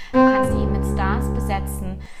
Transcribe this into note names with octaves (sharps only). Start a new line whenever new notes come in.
C4
C#2